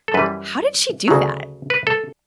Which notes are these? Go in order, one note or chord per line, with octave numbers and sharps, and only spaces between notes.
A4
F#2 E3 G3 B4
D2 C#3 F#3
B4
A4